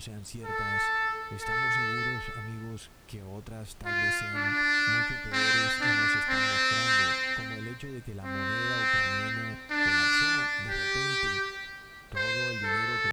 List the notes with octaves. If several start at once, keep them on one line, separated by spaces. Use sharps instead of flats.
A4
A4
F4
D4
C4
D4
C4
C4
D4
G4
C5
A4